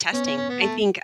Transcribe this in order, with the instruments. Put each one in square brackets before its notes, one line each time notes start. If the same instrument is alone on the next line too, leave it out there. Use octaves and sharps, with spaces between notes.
[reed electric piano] B3 [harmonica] C#4
[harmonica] C#4
C#4
B3
A3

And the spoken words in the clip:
testing. I think,